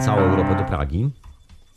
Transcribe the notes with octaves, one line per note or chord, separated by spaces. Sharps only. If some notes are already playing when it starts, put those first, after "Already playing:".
Already playing: C3
G2